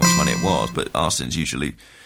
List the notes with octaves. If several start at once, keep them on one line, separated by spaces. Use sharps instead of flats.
F3 C5 B5 D6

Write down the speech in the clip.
much money it was, but Arsene's usually